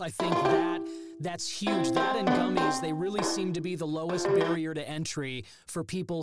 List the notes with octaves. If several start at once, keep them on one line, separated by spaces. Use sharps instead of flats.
E4
F4
E4 G4
C4 E4
C4
B3 D4
C4
E3
F3
G3
E3